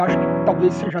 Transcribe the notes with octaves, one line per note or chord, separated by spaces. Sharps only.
E2 B2 F#3 C#4 E4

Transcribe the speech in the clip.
acho que talvez seja